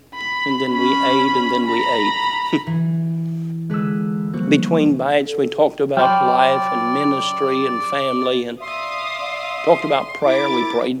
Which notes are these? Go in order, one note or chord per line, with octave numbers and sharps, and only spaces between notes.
B5
C#4 B5
A#5 B5
E3
D3 G#3 G#4 B4 E6
F3 G3 A#3 F#4
A4
F#3 C#5 D5 G5 B5 C6 F6
D5 E5 F5 C6 D#6
E4 A#4 D6 A6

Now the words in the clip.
and then we ate, and then we ate. Between bites, we talked about life and ministry and family and talked about prayer. We prayed